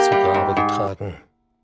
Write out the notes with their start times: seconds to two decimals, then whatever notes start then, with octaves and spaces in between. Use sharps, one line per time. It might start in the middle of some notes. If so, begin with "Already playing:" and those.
Already playing: A#3 G4
0.12 G3
0.34 G#2
0.57 G#2